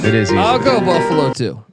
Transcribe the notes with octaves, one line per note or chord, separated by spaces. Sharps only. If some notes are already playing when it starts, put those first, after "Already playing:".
G4 C#5 F5
F4 A#4
B2 G3
A#4 B5
C4